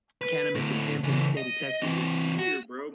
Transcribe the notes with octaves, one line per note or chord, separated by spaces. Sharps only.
B4
D2 A2
C#3 E3
D#5
E3 C4
F#4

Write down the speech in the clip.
cannabis and hemp in the state of Texas. It's weird, bro.